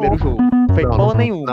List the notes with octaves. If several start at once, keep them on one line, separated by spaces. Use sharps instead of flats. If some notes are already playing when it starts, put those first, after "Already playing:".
F1
E1
B3
B3
F#2
D1
B2
A2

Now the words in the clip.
primeiro jogo. Fez Não, porra nenhuma.